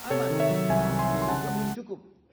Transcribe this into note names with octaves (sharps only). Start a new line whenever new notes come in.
C3 A4 C#5
D#3
C#5 E5
F#3
C2 E5 G#5
C3
G#5 C6
D#3
C6
C#3 F#5 A5
G#3